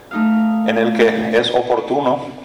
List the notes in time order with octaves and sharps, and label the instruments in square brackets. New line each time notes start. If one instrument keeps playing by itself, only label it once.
[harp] A3 D#4 F5